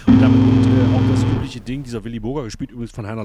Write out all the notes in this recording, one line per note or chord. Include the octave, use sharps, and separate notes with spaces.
B1 G#2 A#3 C4